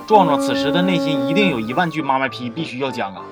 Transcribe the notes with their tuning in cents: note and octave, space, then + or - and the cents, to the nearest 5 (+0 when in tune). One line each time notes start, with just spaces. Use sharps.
C#4 -10